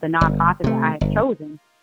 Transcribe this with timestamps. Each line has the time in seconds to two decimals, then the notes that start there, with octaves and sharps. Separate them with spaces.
0.21 G1
0.64 C3 A3
1.01 G1